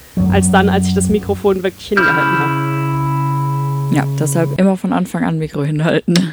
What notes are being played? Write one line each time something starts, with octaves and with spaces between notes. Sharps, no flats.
F#2 F#3
C#3 E4 D6 F6 G6